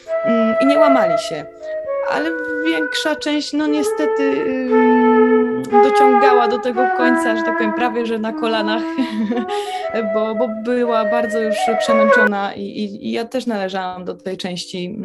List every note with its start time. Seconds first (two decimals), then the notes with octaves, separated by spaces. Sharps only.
0.07 E5
1.61 D#5
1.86 C#5
2.11 B4
3.66 A4
3.76 G#4
3.86 A4
4.69 A4
5.71 G#4
6.74 F#4
6.99 E4
8.27 D#4
8.53 E4
9.31 F#4
9.47 G#4
9.65 F#5
9.81 E5
10.84 D#5
11.58 F#5
11.68 E5
11.78 D#5
11.87 C#5
12.07 C#5
12.12 B4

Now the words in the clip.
mm, i nie łamali się ale większa część, no niestety, dociągała do tego końca, że tak powiem, prawie że na kolanach, bo, bo była bardzo już przemęczona i, i, i ja też należałam do tej części